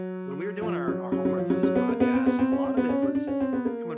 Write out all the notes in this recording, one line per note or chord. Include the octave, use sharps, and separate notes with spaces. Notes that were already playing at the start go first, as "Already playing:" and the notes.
Already playing: F#3
F3
F#3
F#3
F#3
F3
F#3
F#3
B3
A#3
B3
C4
B3
C4
C#4
C4
B3
C#4
D4
D4
C#4
C4
B3
A#3